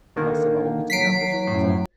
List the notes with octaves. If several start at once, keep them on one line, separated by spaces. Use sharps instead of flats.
D3 D#3 A#3
F#3 B6 C7 D7
F#3
F#2 A2